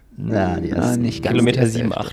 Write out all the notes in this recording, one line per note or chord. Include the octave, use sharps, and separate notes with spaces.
E3 G3 D4
A2 E3 B3 F#4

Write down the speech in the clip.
Na, die Ah, erste. nicht ganz Kilometer die erste 7, Hälfte.